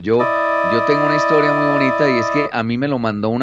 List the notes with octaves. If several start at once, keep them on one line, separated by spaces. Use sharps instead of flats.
E4 D5 D#5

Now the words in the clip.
Yo, yo tengo una historia muy bonita y es que a mí me lo mandó un